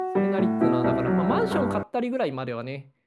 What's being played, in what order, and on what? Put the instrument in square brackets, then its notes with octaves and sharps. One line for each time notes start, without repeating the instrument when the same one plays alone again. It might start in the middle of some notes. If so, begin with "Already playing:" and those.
Already playing: [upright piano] F#4
G3
A2
B2 E4
C2
F#3
C2
G2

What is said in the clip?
それなりっていうのは、だから、まあ、マンション買ったりぐらいまではね、